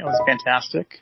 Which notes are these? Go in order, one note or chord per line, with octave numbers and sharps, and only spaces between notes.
F#5
D#5
B5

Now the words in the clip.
It was fantastic.